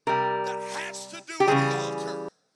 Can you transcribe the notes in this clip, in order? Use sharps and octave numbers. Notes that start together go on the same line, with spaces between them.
C3 G3 A#4
G4
C#3 E3 G3 G#4